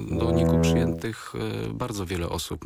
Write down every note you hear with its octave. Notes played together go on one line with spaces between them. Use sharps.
E2